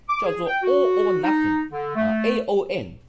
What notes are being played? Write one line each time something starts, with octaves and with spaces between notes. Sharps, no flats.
D6
G#4
G5
F#4
D#4
D3
A3